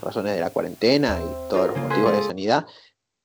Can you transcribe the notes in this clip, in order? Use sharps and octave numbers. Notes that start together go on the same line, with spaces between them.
D#2 C4 E5
F4 F#4 A4 A#4 C5
C#3 A#3 F4
A4 B4 G#5 C6 F#6 G#6 B6
G#3 G#4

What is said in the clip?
razones de la cuarentena y todos los motivos de sanidad.